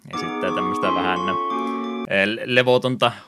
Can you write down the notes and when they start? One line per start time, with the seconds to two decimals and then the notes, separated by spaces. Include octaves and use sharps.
0.13 B3 D#4 G#4 D6
0.48 C#6
0.83 C#4 F4 A4 C6
1.16 C#6
1.50 A#3 C#4 F#4 D6
1.84 D6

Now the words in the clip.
esittää tämmöistä vähän levotonta